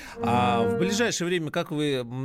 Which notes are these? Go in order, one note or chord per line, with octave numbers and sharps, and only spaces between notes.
G2 A#3